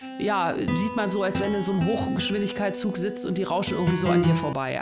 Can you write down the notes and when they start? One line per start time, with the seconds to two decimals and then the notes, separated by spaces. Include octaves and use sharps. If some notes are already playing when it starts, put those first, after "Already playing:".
Already playing: C4
0.68 B3
1.35 C4
1.43 C#4
1.81 C4
2.19 B3
3.67 B3
3.87 F#3
4.05 F3
4.24 E3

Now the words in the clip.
ja, sieht man so, als wenn du in so einem Hochgeschwindigkeitszug sitzt und die rauschen irgendwie so an dir vorbei.